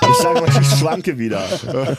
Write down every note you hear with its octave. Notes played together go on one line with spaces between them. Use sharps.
B4
C#3